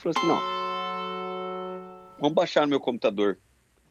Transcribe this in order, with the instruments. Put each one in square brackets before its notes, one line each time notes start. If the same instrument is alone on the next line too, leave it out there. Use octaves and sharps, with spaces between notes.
[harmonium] F#3 [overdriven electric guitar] A4 [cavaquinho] C6